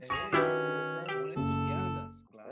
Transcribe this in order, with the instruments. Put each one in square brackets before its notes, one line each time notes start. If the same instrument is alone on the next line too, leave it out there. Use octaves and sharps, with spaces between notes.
[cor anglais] G#4 [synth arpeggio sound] C#6 [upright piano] A#6 D#7 F7
[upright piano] D#3 F#4 B4 [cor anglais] C#4 [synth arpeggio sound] D4 E4 G4
[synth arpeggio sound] G4 E6
[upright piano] F#1 C#3 [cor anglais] A4